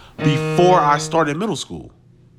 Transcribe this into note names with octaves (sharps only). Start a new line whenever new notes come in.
D#3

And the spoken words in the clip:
before I started middle school,